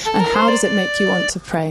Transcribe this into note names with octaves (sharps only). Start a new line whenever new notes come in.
A4
A#4
C5
D5
D5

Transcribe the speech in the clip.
And how does it make you want to pray?